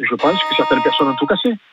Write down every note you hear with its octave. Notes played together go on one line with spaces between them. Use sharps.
D#4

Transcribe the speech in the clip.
je pense que certaines personnes ont tout cassé.